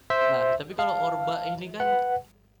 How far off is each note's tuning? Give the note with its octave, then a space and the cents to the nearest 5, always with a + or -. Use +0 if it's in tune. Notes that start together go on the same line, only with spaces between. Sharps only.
C5 +0 E5 -5
F5 +5 A5 +0
B4 +5 F#5 +0